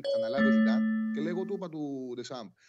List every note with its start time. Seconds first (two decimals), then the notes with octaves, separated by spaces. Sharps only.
0.04 C#5
0.38 A3